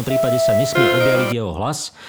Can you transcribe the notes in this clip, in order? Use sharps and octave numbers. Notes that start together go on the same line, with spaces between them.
E5
F4 C5
D#4 D7
G3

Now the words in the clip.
prípade sa nesmie objaviť jeho hlas